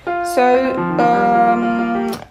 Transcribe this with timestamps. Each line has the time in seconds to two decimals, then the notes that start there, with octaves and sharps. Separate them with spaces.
0.07 F4
0.54 C4
0.65 C4
0.77 F3
0.89 D#3
1.00 F3
1.13 G3
1.35 F4
1.48 F4
1.63 F4
1.79 F4
1.95 G4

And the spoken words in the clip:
So um,